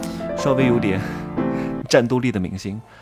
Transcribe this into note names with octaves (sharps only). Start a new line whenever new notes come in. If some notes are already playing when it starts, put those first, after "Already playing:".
Already playing: F2 E3 A3 C4 E5
E5
D5
C5
D5
F2 D3 A3
C3 E3 A3 C4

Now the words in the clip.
稍微有点。战斗力的明星